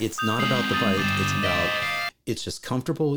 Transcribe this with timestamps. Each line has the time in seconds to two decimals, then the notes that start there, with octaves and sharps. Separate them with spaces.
0.18 D#6 G6 F7
0.39 C3 G#3 D#6 C7 F#7
0.73 D#6 A6 D#7
0.97 G2 D3 D6 A6 E7
1.43 C5 D#5 B6 D7
1.83 F5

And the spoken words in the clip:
it's not about the bike. It's about it's just comfortable.